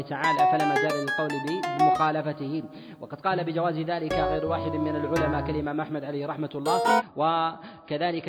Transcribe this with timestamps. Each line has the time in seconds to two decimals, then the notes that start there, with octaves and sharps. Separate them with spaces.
0.24 B5
0.39 F#4
0.60 G4
0.76 G#4
0.90 D5
1.07 G#5
1.30 A5
1.47 A5
1.63 F4
1.79 F#4
1.95 D#5
3.31 D#3
4.10 G#1 F#4 C#5
4.46 F#2 E4
5.16 D#2 C#3
6.66 A#4 F5
6.85 A3 D#4 F4 A#4 B4 F#5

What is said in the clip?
تعالى فلا مجال للقول بمخالفته. وقد قال بجواز ذلك غير واحد من العلماء كالإمام أحمد عليه رحمة الله وكذلك